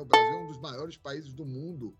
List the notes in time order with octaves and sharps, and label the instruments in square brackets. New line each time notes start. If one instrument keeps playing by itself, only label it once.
[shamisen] A4